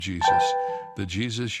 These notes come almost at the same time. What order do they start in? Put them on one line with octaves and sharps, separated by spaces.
A5 G5 B4